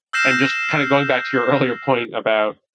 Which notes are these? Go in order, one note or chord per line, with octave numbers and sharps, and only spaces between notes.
E6 F6 G6 A#6 C7 E7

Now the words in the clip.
And just kind of going back to your earlier point about